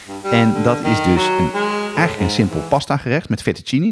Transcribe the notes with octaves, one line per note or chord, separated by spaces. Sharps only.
G2
G3
D3
D#3
F#3
G#3
A2
G#2
E3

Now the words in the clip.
En dat is dus een, eigenlijk een simpel pasta gerecht met fettuccine.